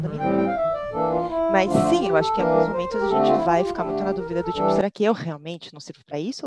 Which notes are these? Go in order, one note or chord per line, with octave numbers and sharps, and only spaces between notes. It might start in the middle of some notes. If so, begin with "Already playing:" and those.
A2 G3 C4 G5
G5
F5
E5
D5
E3 A#3 D4 A4
F4
E4
D3 F3 A3 D4 F4
E5
C5
F4
G4
A4
E3 A#3 D4 A#4
A#4
C5
A#4
G4
D3 A3 C4 A4
G4
F4
E4
F4
G4
F4
E4
A4
D3 A3 D4 G4
A#4
A#4
A4
E3 G3 D4 A4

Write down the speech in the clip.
na minha vida. Mas sim, eu acho que em alguns momentos a gente vai ficar muito na dúvida do tipo, será que eu realmente não sirvo para isso?